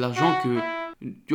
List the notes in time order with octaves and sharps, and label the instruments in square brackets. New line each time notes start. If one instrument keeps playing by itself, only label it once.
[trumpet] F#4
E4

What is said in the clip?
l'argent que. Tu